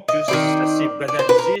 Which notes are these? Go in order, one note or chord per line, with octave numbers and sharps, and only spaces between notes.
D#5
D#3 G3 C4 D5
D5
C5
B4
A#4